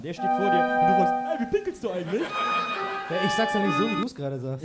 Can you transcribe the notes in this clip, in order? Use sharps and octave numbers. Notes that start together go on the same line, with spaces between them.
B3 D#5 G5
D#6
G4
D5 G#5
D4 D#6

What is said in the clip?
Der steht vor dir und du fragst, ey, wie pinkelst du eigentlich? Ja, ich sag's ja nicht so, wie du es gerade sagst.